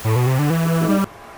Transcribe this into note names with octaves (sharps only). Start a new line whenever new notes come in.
A2
B2
C3
D3
E3
G3